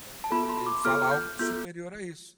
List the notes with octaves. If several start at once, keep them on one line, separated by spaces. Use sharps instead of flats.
A5
B3 F4 A4 B5
C6
D6
B3 F4 A4 F6
G6
B3 F4 A4 G6